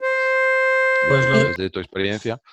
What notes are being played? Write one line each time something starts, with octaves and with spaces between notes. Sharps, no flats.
C5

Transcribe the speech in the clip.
Pues desde tu experiencia.